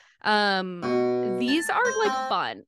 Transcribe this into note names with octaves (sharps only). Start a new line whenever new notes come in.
B2
A5
C5
C4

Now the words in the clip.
Um these are like fun.